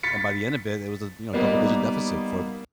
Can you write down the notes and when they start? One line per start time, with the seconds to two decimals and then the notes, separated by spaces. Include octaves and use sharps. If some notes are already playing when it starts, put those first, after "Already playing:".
0.03 A6 B6 C#7
1.33 G3 A#3 B3 D#4